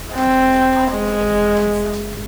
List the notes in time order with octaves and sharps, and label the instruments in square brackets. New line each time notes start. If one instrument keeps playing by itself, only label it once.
[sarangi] C4
G#3